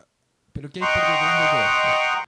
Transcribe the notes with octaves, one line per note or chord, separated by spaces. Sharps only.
D#5 F#5 G5 A#5 C6 C#6